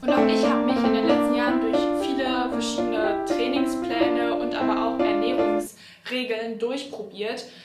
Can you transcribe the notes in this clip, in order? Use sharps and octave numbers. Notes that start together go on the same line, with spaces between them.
D4
A3 C4
A#3 D4
C4
A#3
A3 C4
E4
A#3 D4
C4 E4
D4 F4
E4 G4
C4 E4
A#3 D4
D4 F4
F4
E4 G4
D4 F4
C4 E4
F4
E4
D4 F4
C4 E4
D4 F4
D4 F4